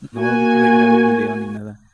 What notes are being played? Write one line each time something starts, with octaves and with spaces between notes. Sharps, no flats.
A#3 F#4 G#5